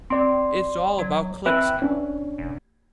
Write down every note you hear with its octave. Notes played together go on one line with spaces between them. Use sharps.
C4 D5 C6
F#3
C4 B4 E5 F#6
C#4 D4
F1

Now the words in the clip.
It's all about clicks now.